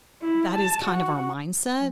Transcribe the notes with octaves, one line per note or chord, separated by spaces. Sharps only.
E4
A5
F#4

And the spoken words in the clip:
that is kind of our mindset.